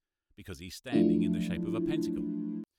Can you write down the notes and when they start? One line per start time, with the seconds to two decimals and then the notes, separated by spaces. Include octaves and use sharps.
0.92 F3 F#3 A3 D4 E4 F4